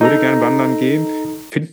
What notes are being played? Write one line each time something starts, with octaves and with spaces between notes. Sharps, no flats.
D#4 A4 A#5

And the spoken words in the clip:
würde gern wandern gehen. Find